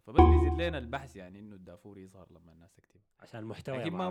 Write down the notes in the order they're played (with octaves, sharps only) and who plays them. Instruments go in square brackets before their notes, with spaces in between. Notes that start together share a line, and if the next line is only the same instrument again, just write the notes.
[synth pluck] D#2 E4 F4 F#5 C6